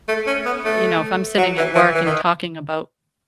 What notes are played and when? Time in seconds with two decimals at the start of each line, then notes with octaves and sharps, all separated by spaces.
0.08 A3
0.27 C#4
0.45 B3
0.65 A3
1.38 F#3
1.57 E3
1.75 E3
1.94 E3
2.06 D#3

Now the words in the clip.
you know, if I'm sitting at work and talking about